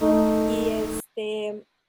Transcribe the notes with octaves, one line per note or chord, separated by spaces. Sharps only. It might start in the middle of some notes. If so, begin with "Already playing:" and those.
Already playing: A3 D#4